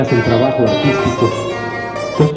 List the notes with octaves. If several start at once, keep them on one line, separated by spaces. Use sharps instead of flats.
A3
D#4
D4
G3
F4
C5
C#5
A#3
A#3
D5
C5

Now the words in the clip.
hacen trabajo artístico. Entonces